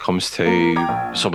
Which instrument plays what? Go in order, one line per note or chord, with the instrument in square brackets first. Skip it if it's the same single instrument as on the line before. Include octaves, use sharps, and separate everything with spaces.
[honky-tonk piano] A#3 [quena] A#5
[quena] G5 [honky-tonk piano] A#5 D6 G#6
[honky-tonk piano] A#1